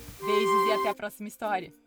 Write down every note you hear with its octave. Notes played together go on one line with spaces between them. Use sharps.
G4 C6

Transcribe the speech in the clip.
Beijos e até a próxima história.